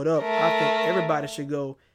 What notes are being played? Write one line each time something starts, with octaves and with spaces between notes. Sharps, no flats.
A3 A#4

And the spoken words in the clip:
it up, I think everybody should go